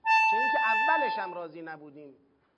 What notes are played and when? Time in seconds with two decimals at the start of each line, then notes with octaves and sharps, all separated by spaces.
0.06 A5